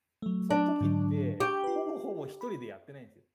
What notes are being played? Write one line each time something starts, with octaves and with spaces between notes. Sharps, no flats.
F#3 A3
D4
G#2 D3 F#3
G4 C#6 G6
F4 B4
B5